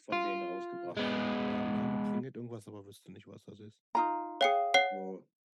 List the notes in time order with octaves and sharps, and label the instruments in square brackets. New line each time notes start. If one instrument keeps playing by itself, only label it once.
[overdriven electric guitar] F4
G#3 B3
[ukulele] D#4 F4 A#5
[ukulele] G#4 F5 [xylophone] C#5 G5 C#7
[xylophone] C#5 F#5 C7